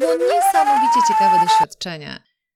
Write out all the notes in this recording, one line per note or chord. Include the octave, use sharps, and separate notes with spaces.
C5
B4
B4
F5
G5
G5
G#5
A5
A#5
B5
A#5
A5
A5